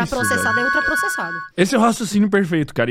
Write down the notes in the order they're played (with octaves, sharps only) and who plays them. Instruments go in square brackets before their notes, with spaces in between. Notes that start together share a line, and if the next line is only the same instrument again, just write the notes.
[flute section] C#6 F#6 G#6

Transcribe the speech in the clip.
ultraprocessado velho. é ultraprocessado. Esse é o raciocínio perfeito, cara.